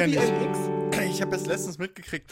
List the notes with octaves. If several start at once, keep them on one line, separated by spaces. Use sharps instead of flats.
D3 F#3 G3 A4